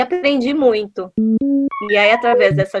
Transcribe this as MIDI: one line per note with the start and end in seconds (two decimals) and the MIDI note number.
1.18 1.37 57
1.41 1.68 61
1.71 1.87 85
1.89 2.04 94
2.04 2.33 83
2.33 2.47 71
2.51 2.62 50